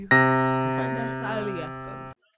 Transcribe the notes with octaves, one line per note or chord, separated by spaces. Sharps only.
C3 A#6